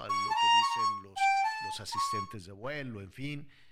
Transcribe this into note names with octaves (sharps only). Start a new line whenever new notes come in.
C#6
A5
A#5
C#6
A#5
C#6
G5
A5
A#5
C#6